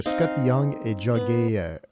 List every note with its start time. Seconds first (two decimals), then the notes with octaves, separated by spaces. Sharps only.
0.06 C4 D#4 D#5 F5
1.15 B3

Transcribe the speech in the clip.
Scott Young et Jogay euh,